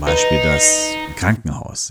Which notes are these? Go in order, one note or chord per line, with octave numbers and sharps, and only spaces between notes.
D#4 B4